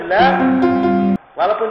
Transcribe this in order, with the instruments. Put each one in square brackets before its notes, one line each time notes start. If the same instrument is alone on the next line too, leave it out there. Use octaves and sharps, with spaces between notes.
[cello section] F#3 [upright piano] F4
[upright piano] C4
[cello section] G3
[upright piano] F4
F4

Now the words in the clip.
jelas, walaupun